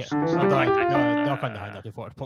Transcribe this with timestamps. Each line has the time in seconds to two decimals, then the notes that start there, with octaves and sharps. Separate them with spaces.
0.11 D3
0.22 E3
0.33 F3
0.42 G3
0.53 E4
0.67 G4
0.81 F4
0.95 D4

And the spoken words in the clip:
Posten. ja, da, kan hende da, at, da kan det eh, hende at du får.